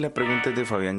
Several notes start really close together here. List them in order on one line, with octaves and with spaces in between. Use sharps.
E5 D#4 D5 F#5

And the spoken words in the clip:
la pregunta es de Fabián